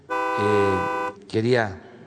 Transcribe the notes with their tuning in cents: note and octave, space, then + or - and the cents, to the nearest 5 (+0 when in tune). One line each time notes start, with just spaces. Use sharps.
E4 -30 G4 +0 B4 +25